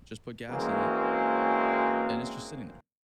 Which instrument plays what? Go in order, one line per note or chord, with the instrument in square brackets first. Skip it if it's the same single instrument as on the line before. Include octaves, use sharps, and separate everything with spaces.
[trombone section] E3 G#3 A#3 C4 C#4 F#4